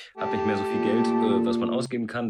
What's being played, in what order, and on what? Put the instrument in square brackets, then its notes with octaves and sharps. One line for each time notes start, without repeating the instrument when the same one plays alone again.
[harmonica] A3 G4 A5
[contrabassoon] A#2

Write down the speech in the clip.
hat nicht mehr so viel Geld, äh, was man ausgeben kann.